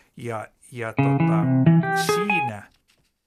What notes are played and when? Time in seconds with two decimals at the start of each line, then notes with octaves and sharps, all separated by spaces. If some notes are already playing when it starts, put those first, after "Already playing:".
0.99 C#3
1.20 E3
1.42 C3
1.66 E3
1.83 G4
2.09 G#4
2.30 G#5